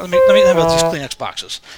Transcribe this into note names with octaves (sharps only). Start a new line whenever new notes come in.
C5
E3